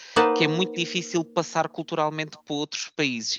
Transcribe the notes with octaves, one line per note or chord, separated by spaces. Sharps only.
A#3 D#4 B4 C5 F#5 A5